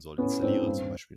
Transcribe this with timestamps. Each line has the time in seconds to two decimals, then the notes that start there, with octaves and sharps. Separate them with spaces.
0.18 A2 B3 C#4
0.42 A2 C4 D4
0.66 G2